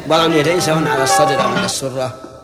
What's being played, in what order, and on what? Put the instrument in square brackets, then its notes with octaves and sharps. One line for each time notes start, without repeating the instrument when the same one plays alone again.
[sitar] A3
E4
C3
G3
E3
A4
G4
C#5
C#5
G3
F#3